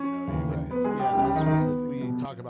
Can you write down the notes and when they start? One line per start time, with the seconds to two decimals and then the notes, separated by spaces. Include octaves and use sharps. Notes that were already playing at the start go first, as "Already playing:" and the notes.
Already playing: C#4 C#5
0.28 D#2 C#3 E3
0.71 B3 B4
0.85 G#3 G#4
0.99 G3 G4
1.13 C#2 C#3 G3 G4
1.24 G3 G4
1.35 D#3 D#4
1.46 D#3 D#4
1.57 B3
2.01 B2 G3